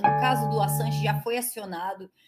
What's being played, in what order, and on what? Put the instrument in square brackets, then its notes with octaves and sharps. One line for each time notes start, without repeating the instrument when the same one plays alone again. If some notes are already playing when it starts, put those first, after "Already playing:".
[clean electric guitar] D2 A3 A4 D5 G5 G#5